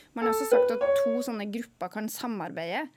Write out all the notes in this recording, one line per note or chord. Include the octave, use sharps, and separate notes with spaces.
A4
B4
C#5